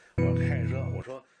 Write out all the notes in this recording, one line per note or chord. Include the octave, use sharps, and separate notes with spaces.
F#2 B2 E3 B4 C#7